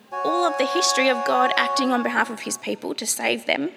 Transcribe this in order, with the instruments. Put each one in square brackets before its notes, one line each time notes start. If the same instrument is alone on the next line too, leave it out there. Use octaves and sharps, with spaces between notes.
[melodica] F#4 C#5 G#5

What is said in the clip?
all of the history of God acting on behalf of his people to save them